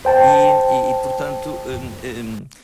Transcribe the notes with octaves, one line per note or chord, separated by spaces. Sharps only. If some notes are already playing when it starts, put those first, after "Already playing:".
C5 G5 A5